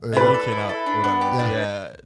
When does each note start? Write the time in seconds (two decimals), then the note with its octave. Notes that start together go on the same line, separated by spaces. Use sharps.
0.17 B4 D5
0.34 A4
0.52 E4
0.69 A4
0.86 D4
1.04 B3
1.21 G4
1.39 D4